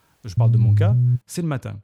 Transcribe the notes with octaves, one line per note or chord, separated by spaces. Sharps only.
A#2
G#2
B2